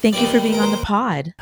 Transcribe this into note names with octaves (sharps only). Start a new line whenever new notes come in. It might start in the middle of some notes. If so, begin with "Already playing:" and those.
D#2 D#3 G3 D5
A#4
C5